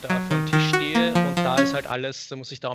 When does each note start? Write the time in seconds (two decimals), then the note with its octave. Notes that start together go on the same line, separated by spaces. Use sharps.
0.10 F#3
0.31 D#3
0.53 D#3
0.73 F#4
0.95 A#3
1.15 F3
1.37 F3
1.57 C#4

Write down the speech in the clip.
da vor dem Tisch stehe und da ist halt alles, da muss ich da auch